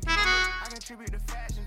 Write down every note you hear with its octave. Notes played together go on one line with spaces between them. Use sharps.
E4
G#4
F#4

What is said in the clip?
Giving looks, I contribute to fashion.